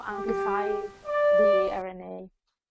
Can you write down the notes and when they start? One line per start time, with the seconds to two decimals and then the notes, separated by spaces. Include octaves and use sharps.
0.12 G4
1.05 D5